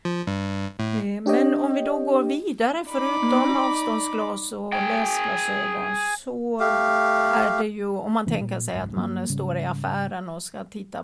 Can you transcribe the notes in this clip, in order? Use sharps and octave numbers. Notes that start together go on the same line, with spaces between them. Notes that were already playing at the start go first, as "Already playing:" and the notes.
F3
G2
A2
D4 G4 C#5 D#5 G5
D#4 D5 B5 D6
G#4 G5
A3 G4 F5
E1 C3 E3 D4
A#2
F#1 C#2 G#2
G2 F#3 A3 A#3
G#2 C#3 G3